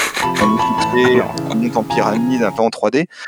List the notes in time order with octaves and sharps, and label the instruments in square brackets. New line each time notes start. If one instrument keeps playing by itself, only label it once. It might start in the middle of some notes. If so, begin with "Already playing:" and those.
[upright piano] C3 F3 A5 B5
B5 C#6
A5 B5
A2 E3 A5 B5
C#3 E3
C#3 F3 G#5 A#5